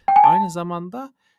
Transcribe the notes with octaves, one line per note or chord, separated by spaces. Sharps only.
G5
G#5
A5